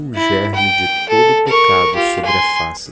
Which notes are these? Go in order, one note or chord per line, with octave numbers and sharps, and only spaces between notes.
E4
G5
A4
A#4 C#6
F4 G4
G#5 C6